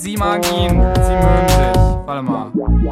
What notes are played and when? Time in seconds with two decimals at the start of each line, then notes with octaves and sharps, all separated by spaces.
0.23 F3
0.76 F#3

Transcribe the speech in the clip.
sie mag ihn. Sie mögen sich. Warte mal.